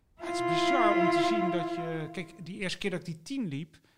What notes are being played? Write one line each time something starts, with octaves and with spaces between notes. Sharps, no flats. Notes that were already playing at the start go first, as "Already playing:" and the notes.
E4 F4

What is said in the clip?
Ja, het is bizar om te zien dat je... Kijk, die eerste keer dat ik die 10 liep,